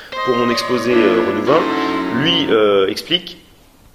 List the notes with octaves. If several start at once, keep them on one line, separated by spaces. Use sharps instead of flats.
C5 D#5 C6
C#5 D5
A#3 D4 E4 F4 B4
C#4 D#4 E4 F#4 A4 C6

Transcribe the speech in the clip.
pour mon exposé euh, Renouvin. Lui euh, explique